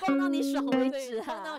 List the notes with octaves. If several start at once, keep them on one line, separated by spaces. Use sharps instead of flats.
C#4
C4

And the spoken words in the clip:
逛到你爽为止对，逛到啊。